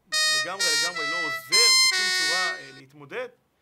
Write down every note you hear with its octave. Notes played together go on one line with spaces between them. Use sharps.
D#5
A#4
E5
C6
F#4